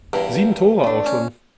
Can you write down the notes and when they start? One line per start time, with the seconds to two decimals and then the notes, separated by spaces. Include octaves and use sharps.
0.13 E2 G2 A#4
0.84 A3 D4
1.06 C#4